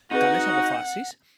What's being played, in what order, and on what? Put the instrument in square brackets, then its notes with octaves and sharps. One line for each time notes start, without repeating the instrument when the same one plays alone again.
[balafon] C4 G#4 B4 [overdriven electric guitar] D#4 [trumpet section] F#4 [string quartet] F#5